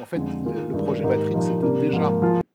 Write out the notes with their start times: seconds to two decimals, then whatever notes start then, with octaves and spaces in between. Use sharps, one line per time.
0.14 F2 D3 G#3
0.45 D#3 A#3 F4 G#4
0.73 G2 D#3 G#3 D4
1.04 G#2 D#3 A#3 D#4 G4
1.34 A#2 F3 A#3 D#4 G4
1.62 C3 G3 A#3 D4
1.93 G#2 F3 A#3
2.22 F3 A#3 F4 G#4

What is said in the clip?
En fait, le, projet Matrix était déjà